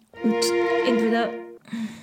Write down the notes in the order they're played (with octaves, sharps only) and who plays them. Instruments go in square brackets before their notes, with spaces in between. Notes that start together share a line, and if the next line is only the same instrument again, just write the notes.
[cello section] F4 A#4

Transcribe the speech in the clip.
und entweder,